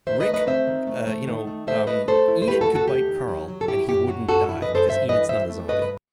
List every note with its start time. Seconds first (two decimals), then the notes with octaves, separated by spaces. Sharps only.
0.07 D#3 C5 E5
0.20 B4 D#5
0.27 A3
0.34 B4 D#5
0.47 C4 C5 E5
0.67 D#3
0.87 A3
1.07 A3
1.27 D#3
1.47 A3
1.67 A3 C5 E5
1.87 A3 B4 D#5
2.07 A3 A4 C5
2.28 E4
2.42 C5
2.47 A3 G4 B4
2.61 F#4 A4
2.68 A3
2.75 F#4 A4
2.88 E2 G4
3.08 D#3
3.28 F#3
3.48 F#3
3.61 A4
3.68 E4 G4
3.88 F#2 G4
4.08 F#3 F#4
4.29 F#2 F#4 A4
4.49 E4
4.62 B4 D#5
4.68 F#2
4.75 A4 C5
4.88 G2 C5 E5
5.09 E3 B4 D#5
5.29 E3 C5 E5
5.50 A3
5.68 G2 B4 D#5
5.82 B4